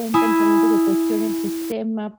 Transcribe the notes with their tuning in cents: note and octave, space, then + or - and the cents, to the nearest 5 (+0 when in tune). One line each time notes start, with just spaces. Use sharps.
E4 +0 G#5 +0 D#6 +0